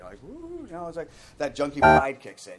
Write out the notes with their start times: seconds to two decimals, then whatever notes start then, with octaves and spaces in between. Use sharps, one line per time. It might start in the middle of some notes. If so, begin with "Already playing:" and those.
1.82 D#2 E5 G5 A5 F6